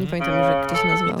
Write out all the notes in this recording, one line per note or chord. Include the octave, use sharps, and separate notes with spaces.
C#3
A4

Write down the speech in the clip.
Nie pamiętam już, jak to się nazywało.